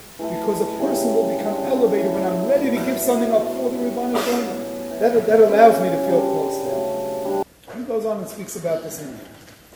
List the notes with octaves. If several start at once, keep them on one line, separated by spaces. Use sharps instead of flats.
E3 A3 E4 A4
C#3 E3 G3
C#3 G3 D4
F#3 A3 E4
A2 F#3 B3 E4
F#3 A3 D4
G3 C#4 E4
B2 A3 C#4
E3 B3 F#4
C#3 F#3 C#4
C#3 G3 D4
C#3 F#3 A3
G3 D4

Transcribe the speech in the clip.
because a person will become elevated when I'm ready to give something up for the Shalom. That, that allows me to feel close to him. He goes on and speaks about this in